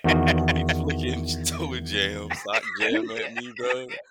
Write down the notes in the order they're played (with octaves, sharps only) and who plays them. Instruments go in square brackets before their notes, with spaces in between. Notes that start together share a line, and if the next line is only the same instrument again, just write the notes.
[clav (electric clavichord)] E2 D#3 F#4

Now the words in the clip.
Don't be flicking toe jam, sock jam at me, bro.